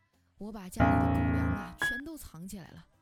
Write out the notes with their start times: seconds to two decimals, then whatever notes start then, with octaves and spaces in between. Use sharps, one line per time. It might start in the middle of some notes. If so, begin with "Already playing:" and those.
0.80 B1 E2 A2 C#4
1.82 G#6